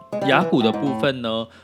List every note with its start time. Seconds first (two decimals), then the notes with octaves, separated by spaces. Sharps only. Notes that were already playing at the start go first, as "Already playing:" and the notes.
0.12 G#3
0.21 G3
0.32 F3
0.41 E3
0.61 A2
0.74 G#2
0.86 A2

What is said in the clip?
雅股的部分呢，